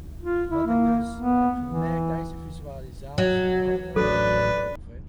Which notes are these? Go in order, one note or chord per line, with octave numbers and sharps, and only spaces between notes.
F4
E4
A#3
B3
E3
F#3
A1 F#3 D4 A4 B4